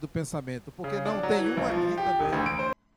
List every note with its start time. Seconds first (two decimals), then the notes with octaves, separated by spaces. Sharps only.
0.84 C#3
1.05 D4
1.23 F#3
1.39 E3
1.57 B1
1.70 F3
1.98 G4
2.19 E1
2.33 D2
2.46 D7
2.59 C5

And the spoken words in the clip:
do pensamento, porque não tem um aqui também